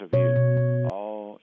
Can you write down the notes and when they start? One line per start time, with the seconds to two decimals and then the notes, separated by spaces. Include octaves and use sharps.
0.13 B2 C#5
0.36 B2
0.57 B2